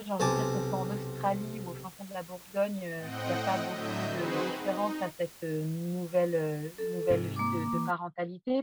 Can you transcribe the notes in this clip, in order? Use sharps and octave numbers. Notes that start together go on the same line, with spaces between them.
B1 C3 G#5 A5 D6
A2 C4 D#5 F#5 G5
A2 D3 F#3 D#5 E5 G6
C4 D#4 F#4 G#4 B4 C5
D#4
A4
G#2 C3
A#3 D6
E3